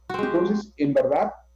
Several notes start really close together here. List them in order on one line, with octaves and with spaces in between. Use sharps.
F#4 C4 G#3 G4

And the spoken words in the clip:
Entonces, en verdad,